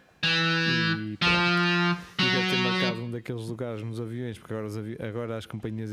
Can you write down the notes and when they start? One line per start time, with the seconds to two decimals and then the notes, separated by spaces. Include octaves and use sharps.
0.23 E3
1.22 F3
2.19 F#3